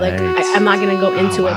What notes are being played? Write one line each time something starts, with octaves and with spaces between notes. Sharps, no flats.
F#4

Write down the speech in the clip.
right. like I, am not going to go into oh, wow.